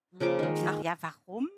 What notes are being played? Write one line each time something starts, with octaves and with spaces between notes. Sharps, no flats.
C#3 F3 A#3 D6
D#3 G#3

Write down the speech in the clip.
Hm. Und wir so, ja, warum?